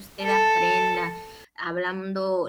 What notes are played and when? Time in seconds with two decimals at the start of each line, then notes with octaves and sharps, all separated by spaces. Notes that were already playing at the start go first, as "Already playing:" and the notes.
0.22 A4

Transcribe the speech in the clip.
usted aprenda, hablando